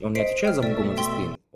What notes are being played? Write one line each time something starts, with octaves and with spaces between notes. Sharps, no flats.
C5 D#5 B6 C7 D7
G5 F6
B2 A3 D5 E5
G5 C6